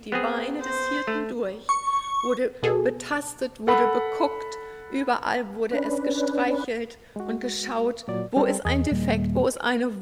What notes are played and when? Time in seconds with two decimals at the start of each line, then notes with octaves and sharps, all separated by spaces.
0.12 B3 C4 G#4
0.62 C5
1.07 A3
1.69 C#6
2.63 B2 G#4 A4
3.67 A4 F#5 B5
5.71 C#4 D4 B4
7.16 G#3 F#4
8.08 A#2 F#3 D5
8.36 G3 C4 A4
8.65 E2 G#4 D#5
8.91 D#1 G3 A#3